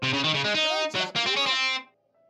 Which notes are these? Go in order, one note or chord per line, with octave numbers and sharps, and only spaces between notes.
C3
C#3
D#3
C#3
G#3
D#4
F#3
A#3
C4
C#4
C4